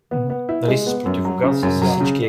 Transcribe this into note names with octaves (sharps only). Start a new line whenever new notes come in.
B3
B3
E4
G#3
B3
F#2
F#3
C#3
F#2
F#3
C#3